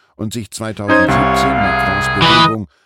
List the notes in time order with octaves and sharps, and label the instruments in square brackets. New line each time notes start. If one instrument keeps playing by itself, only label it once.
[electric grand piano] C#4 D#4 C5 [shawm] D#6 [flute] G#6
[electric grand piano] C2 C3 [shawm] C#5 [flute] F5
[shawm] G#4
[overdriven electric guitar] E3 B4 [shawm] D#5 [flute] D#6